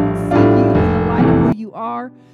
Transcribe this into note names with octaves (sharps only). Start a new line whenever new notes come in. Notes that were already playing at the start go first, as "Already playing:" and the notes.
Already playing: A#1 A2 G3 D4 F4
A2 G3 D4 F4
F1
E2 C3 E3 A3